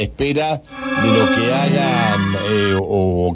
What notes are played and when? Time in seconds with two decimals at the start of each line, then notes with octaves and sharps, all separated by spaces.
0.65 C4 C#4 C#5 D6 E6 G#6
1.39 E3 G3
1.73 B5 C#6 D6 F6 G#6 A6
2.24 D#6 F6 G#6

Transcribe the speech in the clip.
espera de lo que hagan o,